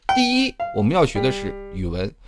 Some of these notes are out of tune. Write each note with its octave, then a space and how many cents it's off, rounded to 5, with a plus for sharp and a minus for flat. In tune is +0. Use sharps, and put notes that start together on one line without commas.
G5 -30
F5 -20
G3 +20